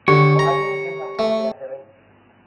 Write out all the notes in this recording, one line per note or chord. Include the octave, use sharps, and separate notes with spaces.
D3 G4 C#5
A#5
A3